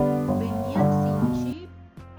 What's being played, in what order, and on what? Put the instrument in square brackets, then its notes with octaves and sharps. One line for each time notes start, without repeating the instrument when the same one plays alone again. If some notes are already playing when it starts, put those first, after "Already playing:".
Already playing: [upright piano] D3 G3 B3 D4
G1
G2 D3
B2